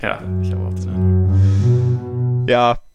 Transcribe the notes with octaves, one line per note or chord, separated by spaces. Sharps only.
F#2
F#2
G2
B2
B2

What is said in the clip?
Ja, ich habe auch den Eindruck. Ja,